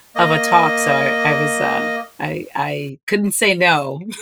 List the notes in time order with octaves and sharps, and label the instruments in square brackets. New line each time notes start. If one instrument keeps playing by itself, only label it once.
[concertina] A#3 D#5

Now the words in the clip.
of a talk. So I, I was uh, I I couldn't say no.